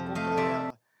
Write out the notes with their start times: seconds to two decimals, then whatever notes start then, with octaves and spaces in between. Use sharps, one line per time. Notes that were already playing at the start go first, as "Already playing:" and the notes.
Already playing: F2 C3 F3
0.15 A3 D#5 F5
0.37 C3 D5 E5